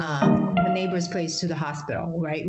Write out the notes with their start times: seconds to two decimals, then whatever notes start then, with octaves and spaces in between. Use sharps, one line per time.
0.22 D#3 G3 A#3 D#5
0.57 F5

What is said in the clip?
um, from the neighbor's place to the hospital, right?